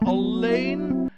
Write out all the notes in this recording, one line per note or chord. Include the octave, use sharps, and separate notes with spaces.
A3
F#3 B3
E4
C4 E4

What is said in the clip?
Alleen